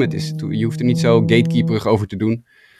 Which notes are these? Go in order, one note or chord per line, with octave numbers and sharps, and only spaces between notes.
D#3
E3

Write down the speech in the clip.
Het is, je hoeft er niet zo gatekeeperig over te doen.